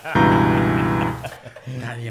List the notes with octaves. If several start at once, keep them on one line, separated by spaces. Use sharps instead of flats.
C#2 G2 B2 E3 A#5 G6